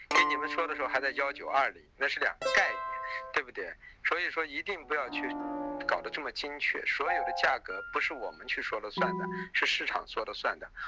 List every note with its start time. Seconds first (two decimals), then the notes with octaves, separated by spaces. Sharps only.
0.11 D3 C6
2.42 C5 E5
4.82 B2
5.06 E3 D4 D#4 F4
5.39 C#3 G#4 A#4
7.05 C5 F5 G5 G#5
7.70 F6
8.97 F3 G3 F#4 B5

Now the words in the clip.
跟你们说的时候还在幺九二零，那是两个概念，对不对？所以说一定不要去。搞得这么精确，所有的价格不是我们去说了算的，是市场说了算的。